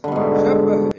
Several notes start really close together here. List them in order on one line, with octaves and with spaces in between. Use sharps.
D3 G3 B2 G#2